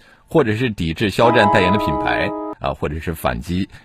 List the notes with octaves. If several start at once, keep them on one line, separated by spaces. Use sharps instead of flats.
D#4 E4 G#4 B5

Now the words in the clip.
或者是抵制肖战代言的品牌啊，或者是反击